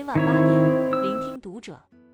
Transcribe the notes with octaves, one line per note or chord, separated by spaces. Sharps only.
D#3 C4 E4 C#5
E6